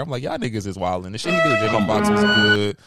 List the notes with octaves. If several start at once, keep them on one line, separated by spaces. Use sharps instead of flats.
E5
G#3
F#6